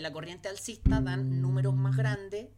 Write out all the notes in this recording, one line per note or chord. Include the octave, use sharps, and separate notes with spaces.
C3